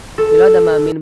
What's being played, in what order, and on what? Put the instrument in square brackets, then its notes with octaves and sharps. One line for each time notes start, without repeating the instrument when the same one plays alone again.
[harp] A4